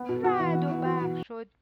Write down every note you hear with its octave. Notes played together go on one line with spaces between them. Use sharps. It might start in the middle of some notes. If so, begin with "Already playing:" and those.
Already playing: B3
B2
B3 F#4
E3
B3
E3
F#3 F#4
B2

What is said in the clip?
رد و برق شد.